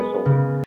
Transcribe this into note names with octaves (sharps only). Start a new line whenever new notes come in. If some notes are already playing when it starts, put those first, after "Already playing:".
Already playing: G#3 B3 B4
C#3